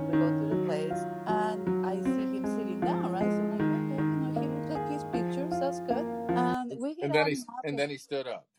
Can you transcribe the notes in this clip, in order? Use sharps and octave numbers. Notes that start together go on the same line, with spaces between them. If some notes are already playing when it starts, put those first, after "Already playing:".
Already playing: D#3 C#4
D#3
F#3
F4
F#3
F#3
C4
G#3
F3
G#3
D#3
D#3
A#3
G#4
F3
F4
A#3
F3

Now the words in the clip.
We go to the place, and I see him sitting down. Right, so I'm like, okay, you know, he looks like his pictures. That's good. And we get and then out he and and then he stood up.